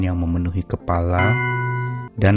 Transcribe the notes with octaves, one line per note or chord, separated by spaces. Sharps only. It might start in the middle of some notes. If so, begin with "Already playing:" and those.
B2 F#4 B5 F#6 C7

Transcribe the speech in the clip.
yang memenuhi kepala dan